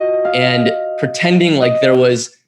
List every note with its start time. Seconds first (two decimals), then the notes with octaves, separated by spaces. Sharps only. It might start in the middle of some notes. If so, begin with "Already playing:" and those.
Already playing: F4 F#4 D#5
0.25 F5
1.62 D#5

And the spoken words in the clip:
and pretending like there was